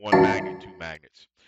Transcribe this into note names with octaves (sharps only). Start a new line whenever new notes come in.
F#2 A5